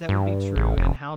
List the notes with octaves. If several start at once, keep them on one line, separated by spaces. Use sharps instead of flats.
G2
A1
F1